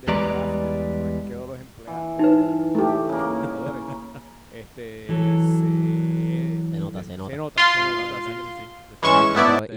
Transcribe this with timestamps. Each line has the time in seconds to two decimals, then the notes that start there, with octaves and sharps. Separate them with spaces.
0.08 E2 G3 G#3 B4 D5 A#5
1.87 E3
2.19 D#4 B4
2.75 A3 G4
3.09 C#3 A#3
5.09 E3 F#3 A4
7.58 F4 C6
9.02 E3 G#3 C#4 C#6 E7
9.35 A3 B3 E4 D5